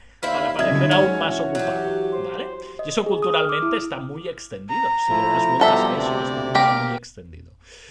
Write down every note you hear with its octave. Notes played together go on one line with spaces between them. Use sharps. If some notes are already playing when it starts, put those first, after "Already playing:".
D#2 E4 C5 E5 F5 B5
C2 F#3 A#3 D#5 E5 G#6
G#2 C#4 F#4 C#5
E3
F#3 G4
C5
D#5
G#4
D#6
F6
D6
E4
A#5
F3 A3 E4
B2 F3 G3 B3 A4 E5
D2 C3 D5
A#3 G4 A#4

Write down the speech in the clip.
para parecer aún más ocupado, ¿vale? Y eso culturalmente está muy extendido. Si le das vueltas a eso, está muy, muy extendido.